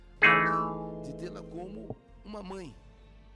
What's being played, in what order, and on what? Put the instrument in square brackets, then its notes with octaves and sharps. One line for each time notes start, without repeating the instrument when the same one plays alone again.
[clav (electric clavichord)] E3 A3 D#4 G#4